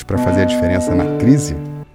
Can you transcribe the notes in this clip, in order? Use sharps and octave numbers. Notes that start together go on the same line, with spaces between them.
B2
D3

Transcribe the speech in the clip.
para fazer a diferença na crise?